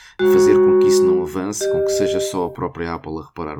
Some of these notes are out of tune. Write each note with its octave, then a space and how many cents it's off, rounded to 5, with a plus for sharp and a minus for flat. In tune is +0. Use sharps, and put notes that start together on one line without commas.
G#3 -40 F#4 +0
G4 +0 D#5 -25